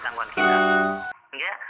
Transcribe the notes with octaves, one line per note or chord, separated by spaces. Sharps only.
G2 F#4 E5 F#5 G5 D#6